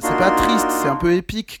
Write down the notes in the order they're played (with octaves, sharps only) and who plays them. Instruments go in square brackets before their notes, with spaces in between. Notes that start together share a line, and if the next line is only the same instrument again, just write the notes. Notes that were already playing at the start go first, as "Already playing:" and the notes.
[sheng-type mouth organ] A#3 D4 D#4 F4 F#4 C6